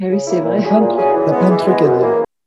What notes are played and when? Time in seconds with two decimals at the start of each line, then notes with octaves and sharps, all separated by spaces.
0.10 C#3
0.27 E3 A#3 E4
0.44 A#2
0.62 F#3 C#4 E4 G#4
0.79 A#2
0.97 F#3 C#4 E4 G#4
1.14 E3
1.31 G#3 B3
1.49 E3
1.67 G#3 B3
1.84 F#2
2.01 E3 A#3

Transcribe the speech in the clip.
Ah oui, c'est vrai. Tu as plein de trucs à dire.